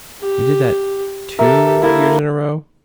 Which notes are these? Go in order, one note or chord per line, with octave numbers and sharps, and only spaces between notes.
G4
G4 A4 A#4 E5
A#3 E4 A4 A#4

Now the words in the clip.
we did that 2 years in a row